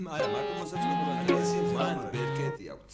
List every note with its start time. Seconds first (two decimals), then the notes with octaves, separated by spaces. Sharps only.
0.20 G4 G#4 C5 D5 E6
0.76 F3 G#5
1.28 C#4 F4 G#4 C#5
1.79 C#4 G4 E5
2.14 C#3 A#4